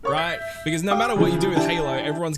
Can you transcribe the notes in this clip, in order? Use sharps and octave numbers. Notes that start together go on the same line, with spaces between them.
A#4 C#5 C#6
E5 G6 B6
G4 F5 G5 D6 D#6
C#3 E3 F3
E3 D4 E4 G4 A5 G6